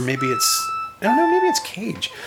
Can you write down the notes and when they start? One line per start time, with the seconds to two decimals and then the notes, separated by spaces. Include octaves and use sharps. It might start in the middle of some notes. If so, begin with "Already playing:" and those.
0.16 E6
1.05 A5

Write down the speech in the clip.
maybe it's. I don't know. Maybe it's Cage,